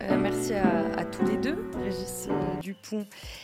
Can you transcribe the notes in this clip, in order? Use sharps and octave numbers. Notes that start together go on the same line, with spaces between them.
B2 A3 D4
A2 G3 B3 E4
A2 F#3 C4 F#4
B2 F#3 B3 F#4
E2 D3 G3 D4